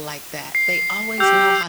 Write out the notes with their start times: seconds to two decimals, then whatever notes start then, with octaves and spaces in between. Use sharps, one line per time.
0.55 C7
1.20 G4 E6 G6 F7